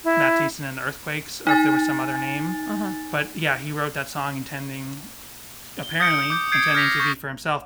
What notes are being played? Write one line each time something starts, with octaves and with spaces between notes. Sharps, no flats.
E4
D#4 G#5 A6
G7
D#6 G6 C#7 D7
D6 G6
G6 G#6 C7 D7
F6 G6 A#6 B6 F7
C#6 G6 A6 B6